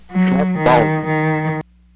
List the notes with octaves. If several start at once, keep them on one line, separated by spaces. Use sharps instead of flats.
F#3
D#3
D#3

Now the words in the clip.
João Paulo.